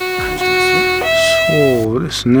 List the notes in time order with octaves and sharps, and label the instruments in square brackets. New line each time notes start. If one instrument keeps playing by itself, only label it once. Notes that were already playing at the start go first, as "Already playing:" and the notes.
Already playing: [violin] F#4
F#4
E5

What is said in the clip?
感じてます？そうですね。